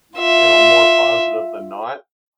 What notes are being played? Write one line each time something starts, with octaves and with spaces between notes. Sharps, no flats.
F4 E5